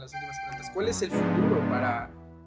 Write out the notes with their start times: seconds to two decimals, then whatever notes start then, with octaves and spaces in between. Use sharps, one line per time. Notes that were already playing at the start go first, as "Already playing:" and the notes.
0.11 G5 C7 D7
0.81 F#2
1.10 G#2 C3 F3 G#3 B3 D4